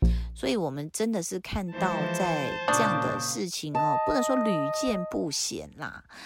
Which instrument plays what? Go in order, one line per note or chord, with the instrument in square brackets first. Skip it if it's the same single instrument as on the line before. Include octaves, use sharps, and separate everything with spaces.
[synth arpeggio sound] A#1
[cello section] E3 F3 G#3 [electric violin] C5 A5
[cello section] A#2 C#3 [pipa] D4 [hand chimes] C#6 D#6 G6
[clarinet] D#5 [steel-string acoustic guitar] A5